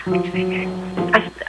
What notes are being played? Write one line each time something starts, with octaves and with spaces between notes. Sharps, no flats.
F#3
F3
F#3
F3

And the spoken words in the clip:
I,